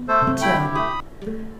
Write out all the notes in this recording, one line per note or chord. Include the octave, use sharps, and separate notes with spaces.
A3 A4 C5
A3
E4 G5 B5
G4
A3 B5 D#6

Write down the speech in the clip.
te amo.